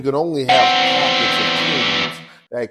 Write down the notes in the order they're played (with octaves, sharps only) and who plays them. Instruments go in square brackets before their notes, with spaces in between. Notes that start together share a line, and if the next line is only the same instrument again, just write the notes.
[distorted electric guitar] E2 C4 [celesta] F#5